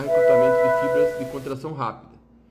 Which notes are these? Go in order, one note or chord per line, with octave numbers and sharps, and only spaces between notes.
B4 E5